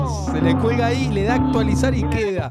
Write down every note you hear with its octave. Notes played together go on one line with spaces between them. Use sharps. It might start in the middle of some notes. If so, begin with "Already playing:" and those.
Already playing: D#2 D3
B3 C#4
F#2 C#3 C4 D4
B3 C#4
B3 C#4
D2 D3
C4 D4
D#2 C#3
D4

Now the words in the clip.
se le cuelga ahí, le da a actualizar y Vuela la queda.